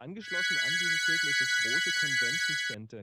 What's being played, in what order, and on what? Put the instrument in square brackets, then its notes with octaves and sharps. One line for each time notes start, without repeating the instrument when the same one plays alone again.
[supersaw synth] F#6 G#6 B6 C#7